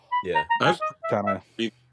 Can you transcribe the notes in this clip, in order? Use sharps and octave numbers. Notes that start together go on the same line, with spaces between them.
B5
A#5
A#5
G#5
D#5
E5
E5